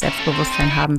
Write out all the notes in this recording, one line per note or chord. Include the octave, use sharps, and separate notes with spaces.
C#4 E5
C#4 A4
C4
D#4
E4